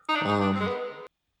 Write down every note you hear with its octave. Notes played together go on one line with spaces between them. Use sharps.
D#4
D4
D#4
D4
C4
G#3
B3